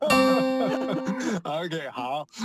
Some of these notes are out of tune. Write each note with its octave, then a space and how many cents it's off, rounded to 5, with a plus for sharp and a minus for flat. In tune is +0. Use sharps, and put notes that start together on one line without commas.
C4 +0 A#5 -40 D6 -25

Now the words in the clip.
OK，好，